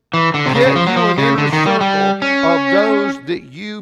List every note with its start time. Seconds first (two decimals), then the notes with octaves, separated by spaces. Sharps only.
0.14 E3
0.34 D3
0.46 C3
0.55 C#3
0.65 C#3
0.76 F3
0.87 F#3
0.96 F3
1.18 C#3
1.38 D3
1.53 D#3
1.66 G3
1.81 G3
2.22 C#4